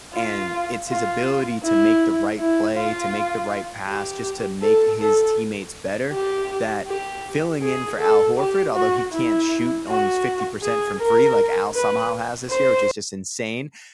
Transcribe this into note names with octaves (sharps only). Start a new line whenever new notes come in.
F4
F4
E4
E4
F4
G4
A4
A4
G4
G4
G#4
A4
G4
F#4
E4
F#4
G#4
A#4
B4
C5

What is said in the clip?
And it's his ability to make the right play, to make the right pass, just to make his teammates better that filling in for Al Horford, although he can't shoot almost 50% from three like Al somehow has this year, which is just insane.